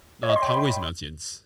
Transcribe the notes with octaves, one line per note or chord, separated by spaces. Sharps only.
C#5
D#5
C6
G5
B5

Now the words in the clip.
那他为什么要坚持？